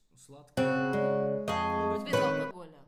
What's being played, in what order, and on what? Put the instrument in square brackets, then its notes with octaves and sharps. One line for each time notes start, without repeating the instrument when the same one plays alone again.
[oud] C#3 [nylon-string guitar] C4 [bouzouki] F#4
[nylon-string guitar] G#3 [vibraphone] C#5 D5
[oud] F2 [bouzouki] G#4 D#5 [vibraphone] A5 C#6
[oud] D#3 C#4 [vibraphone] C4 [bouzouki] B4